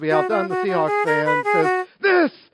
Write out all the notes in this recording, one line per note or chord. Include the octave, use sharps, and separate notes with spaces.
F#4
F4
F#4
F#4
G#4
A#4
B4
G#4
F#4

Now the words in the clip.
be outdone, the Seahawks fan says, This